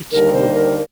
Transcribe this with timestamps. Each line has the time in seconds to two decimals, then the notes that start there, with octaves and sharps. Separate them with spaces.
0.12 D#2 D3 G3 A#4
0.33 C5
0.54 A#4